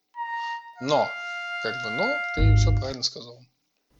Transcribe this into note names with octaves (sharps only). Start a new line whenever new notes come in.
A#5
F5
G#1 D#2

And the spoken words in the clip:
Но, как бы, но, ты все правильно сказал.